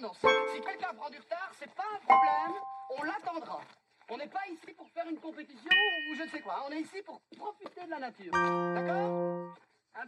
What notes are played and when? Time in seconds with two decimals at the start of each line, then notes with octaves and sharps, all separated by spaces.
0.24 A4 C5 C#6
2.10 G5 C6
5.71 A#6 D#7 F#7
8.33 F3 A#5 D6 G6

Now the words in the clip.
non. Si, si quelqu'un prend du retard, c'est pas un problème. On l'attendra. On n'est pas ici pour faire une compétition ou je ne sais quoi. On est ici pour profiter de la nature. D'accord? Un